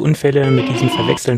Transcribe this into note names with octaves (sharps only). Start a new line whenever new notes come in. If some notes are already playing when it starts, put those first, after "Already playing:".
A4
C4 C#5
E4 F4
F2 B5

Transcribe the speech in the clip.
Unfälle mit diesen Verwechseln